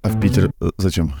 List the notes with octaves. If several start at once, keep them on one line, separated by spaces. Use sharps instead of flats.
A2
B2
C#3